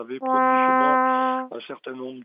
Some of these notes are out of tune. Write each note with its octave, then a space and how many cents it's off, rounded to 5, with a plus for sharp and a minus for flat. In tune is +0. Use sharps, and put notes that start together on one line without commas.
C4 -25